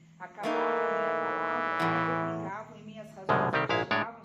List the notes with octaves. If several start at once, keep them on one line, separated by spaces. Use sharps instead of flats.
E3 A3 A#3 D#4
E2 A2
C2 F#2 B2 D3 F3 G#3
C2 D#3 G3 C4 G4
A#1 G#2 G#3 E4 F5
A2 G#3 D4 C#5 D5